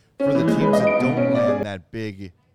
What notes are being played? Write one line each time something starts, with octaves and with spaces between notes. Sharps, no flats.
C#4
E3
G#3
B4
D#5
D7
B2
C#4
D5
G#4